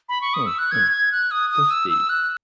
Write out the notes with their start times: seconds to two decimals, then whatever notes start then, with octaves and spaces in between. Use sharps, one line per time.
0.09 B5
0.21 C#6
0.34 D#6
0.45 E6
0.59 F#6
0.71 G#6
0.91 G#6
1.12 F#6
1.31 D#6
1.50 D#6
1.71 E6
1.90 E6
2.09 F#6